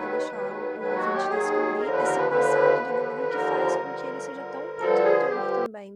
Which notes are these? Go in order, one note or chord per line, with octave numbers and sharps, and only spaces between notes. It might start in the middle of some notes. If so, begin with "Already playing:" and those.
Already playing: D#2 D#3 F#3 B4
D#2 D#3 F#3
D#2 D#3 F#3 B4
F#4
G4
D#2 D#3 F#3 G#4
D#2 D3 F3 A#4
B4
A#4
B4
D#2 D3 F3 B4
D#2 D3 F3
D#2 D3 F3 A#4
G2 D3 F3
G2 D3 F3
G2 D3 F3 A4
G#4
G2 D3 F3 G4